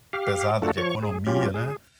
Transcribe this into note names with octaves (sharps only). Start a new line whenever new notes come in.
G4 F5
A3 D4 F4 F#4 A4
F3 C#5 C#6
G#4
F#3 C#4 F4 G4
G#4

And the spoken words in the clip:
pesada de economia, né?